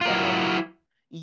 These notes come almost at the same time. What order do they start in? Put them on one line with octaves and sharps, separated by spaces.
F4 A#4 F#3 E4